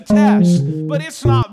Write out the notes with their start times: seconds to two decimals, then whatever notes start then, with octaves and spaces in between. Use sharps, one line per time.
0.10 G#3
0.39 F3
0.57 C#3
0.68 D#3
1.25 A#2